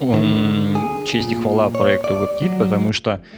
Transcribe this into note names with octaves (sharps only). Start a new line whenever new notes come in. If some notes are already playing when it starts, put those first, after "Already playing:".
D#3
D3
G#4
A#2
C#5
D5
F#3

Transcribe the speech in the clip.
честь и хвала проекту WebKit, потому что